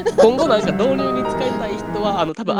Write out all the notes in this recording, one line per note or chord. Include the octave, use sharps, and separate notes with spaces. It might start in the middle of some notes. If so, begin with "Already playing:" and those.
Already playing: B2 F#3
D2
D3
G3 E5 E6
C2
B2
G3 D#5 D#6
G#2
A#4 A#5
E3
G#3
G#2
E3
G#3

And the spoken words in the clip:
今後なんか導入に使いたい人はあの多分うん。